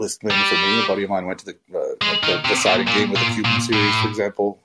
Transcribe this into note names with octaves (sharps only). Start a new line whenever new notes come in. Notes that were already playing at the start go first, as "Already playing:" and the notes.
G3
G#3
D#3
C3
A#2
A#2
A#2
A#2
A2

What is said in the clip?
list thing for me. A buddy of mine went to the uh, like the deciding game of the Cuban series, for example,